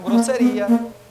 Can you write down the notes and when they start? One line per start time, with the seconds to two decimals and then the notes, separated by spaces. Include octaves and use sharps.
0.07 B3
0.11 A#3
0.39 B3
0.68 A#3